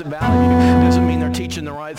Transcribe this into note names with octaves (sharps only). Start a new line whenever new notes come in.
F2 B3